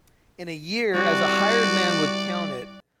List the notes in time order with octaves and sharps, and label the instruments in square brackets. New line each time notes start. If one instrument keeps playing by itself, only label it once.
[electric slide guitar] G3 E4 G4 [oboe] F#4 [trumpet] D5